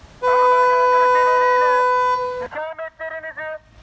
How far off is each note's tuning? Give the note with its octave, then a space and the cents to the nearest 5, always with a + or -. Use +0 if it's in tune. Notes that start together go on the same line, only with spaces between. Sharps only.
B4 +20